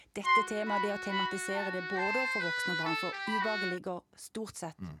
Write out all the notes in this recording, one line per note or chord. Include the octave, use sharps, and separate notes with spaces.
F#4 C6
B5
B5
A5
C5 A5
B4
A4 A5
G4
B5
F#4